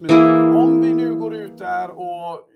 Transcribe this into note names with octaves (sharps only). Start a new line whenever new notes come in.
E3 A#3 E4 G#4